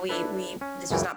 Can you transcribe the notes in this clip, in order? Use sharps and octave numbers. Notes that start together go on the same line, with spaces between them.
D4 E4 A4 B4
C#4
C#2 F#2 C#3 E3 C#5 G5